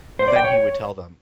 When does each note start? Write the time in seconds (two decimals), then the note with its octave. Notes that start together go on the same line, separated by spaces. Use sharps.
0.19 C5
0.28 D5
0.36 G5
0.44 C#5